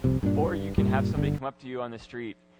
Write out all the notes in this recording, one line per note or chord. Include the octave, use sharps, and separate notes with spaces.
C2 F2 C3
G2 A#2 D4
G2
G2 A#2 G3
G1 D3